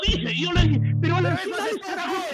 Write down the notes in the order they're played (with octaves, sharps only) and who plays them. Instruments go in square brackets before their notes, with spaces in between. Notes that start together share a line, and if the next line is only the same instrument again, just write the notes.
[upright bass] E3
A2 D3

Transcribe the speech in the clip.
dije, y yo lo dije, pero a las finales,